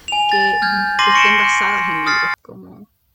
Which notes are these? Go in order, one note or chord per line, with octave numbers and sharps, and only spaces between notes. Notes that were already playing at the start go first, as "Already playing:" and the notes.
G#5 F7
A6
F6 G6 G#6
C6 D6 A#6 C7 D#7 F#7
C#6 C#7 D7 E7
D#6 F6 A6 C7